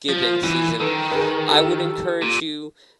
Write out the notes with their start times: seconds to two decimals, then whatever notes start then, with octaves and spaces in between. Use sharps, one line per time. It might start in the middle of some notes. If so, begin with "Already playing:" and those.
0.09 F3
0.43 E3
0.80 D#3 A4 B4
1.11 B4
1.15 G#4 A#4
1.51 G4 A4
2.22 A#2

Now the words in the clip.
giving season, I would encourage you,